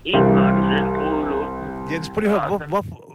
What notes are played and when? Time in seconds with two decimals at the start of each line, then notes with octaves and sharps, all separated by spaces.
0.14 C2 E3 G3 F5